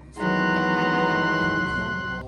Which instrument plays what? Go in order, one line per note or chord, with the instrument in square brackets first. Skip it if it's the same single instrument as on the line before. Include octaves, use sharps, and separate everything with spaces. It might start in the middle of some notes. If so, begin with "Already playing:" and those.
[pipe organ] D#3 E3 G#3 [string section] F#3 [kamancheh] B3 A#5 [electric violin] C6 F#6